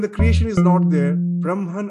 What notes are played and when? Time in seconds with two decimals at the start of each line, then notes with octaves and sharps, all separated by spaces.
0.19 E2
0.57 F3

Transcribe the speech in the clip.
the creation is not there, Brahman